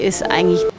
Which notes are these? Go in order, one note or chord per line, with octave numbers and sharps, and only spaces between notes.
F3
D#3
A3
D3